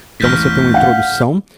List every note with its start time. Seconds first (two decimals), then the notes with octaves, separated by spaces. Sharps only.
0.20 A1 E2 G#2 F6 G6 B6
0.74 F5 F#5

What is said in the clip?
Então você tem uma introdução,